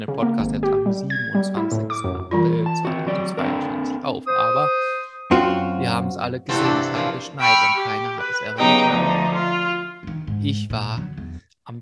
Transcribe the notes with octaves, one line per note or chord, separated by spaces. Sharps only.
C#3
A#3
G#1
G4
G3
G#6
G3
E4
A2
D6
F#2
E3 G3 F4
A5
C4 F#4
F#3 D5
C4 D4 A#4
C5 D#6
F#2 C4 F4 F#4
G2 C3 E3 C4 F#4 A4
D4 A4
A#2 C#3 F3
G5 B5 C#6 E6 F6
G4
B4
C#3 F#3 B3 D#4 G4 G5
D2 F3 D#4
F4
F#1 D#3
G#2
A#2
D3 F#3
E2